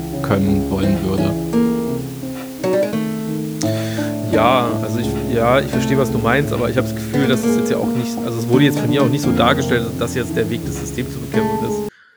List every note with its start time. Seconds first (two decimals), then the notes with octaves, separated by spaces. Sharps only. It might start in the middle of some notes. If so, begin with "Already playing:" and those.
Already playing: C#2 E3
0.13 C#3
0.47 C#2
0.82 E3 C4
1.18 E3 C#4
1.53 A3 A#3
1.88 C3
2.22 C4
2.58 D#4
2.63 F#3
2.73 G3
2.83 G#3
2.93 D#3 A3
3.27 D#3
3.63 A2
3.98 D4
4.33 G#3 D4
4.68 A2
5.02 C#2
5.38 C#2
5.73 C3 A3
6.09 C#2
6.43 A2
6.77 A2
7.13 G#3 B3
7.23 A#3
7.33 A3
7.43 A#3
7.49 G#3
7.83 A#3
8.17 A#3
8.53 D3 A3
8.77 G#3
8.88 D3
9.00 A3
9.23 F2 A#3
9.58 C3
9.93 F2
10.29 E3
10.63 C#2
10.98 C#2
11.34 G#3 A3
11.68 G#3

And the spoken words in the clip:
können wollen würde. Ja, also ich, ja, ich verstehe, was du meinst, aber ich habe das Gefühl, dass es jetzt ja auch nicht, also es wurde jetzt von ihr auch nicht so dargestellt, dass jetzt der Weg, das System zu bekämpfen ist,